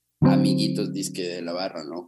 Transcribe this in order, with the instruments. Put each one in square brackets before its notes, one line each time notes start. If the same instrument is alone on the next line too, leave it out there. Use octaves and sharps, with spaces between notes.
[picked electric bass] D3 F#3 G3 C4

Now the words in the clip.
amiguitos disque de la barra, ¿no?